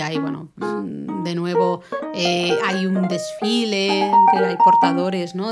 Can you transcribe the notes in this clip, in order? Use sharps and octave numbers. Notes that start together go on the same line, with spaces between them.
C#4
F4 G#4
D#4
A#4
C#5
D#4 D#5
F5
F5
G4 A#4 G5
C5
C#5
F4 D#5
F5
D#5
G#4 G5
D#4 G#5
G#5
A#5
G5
G4 A#4 G#5
A#5
C#4 G5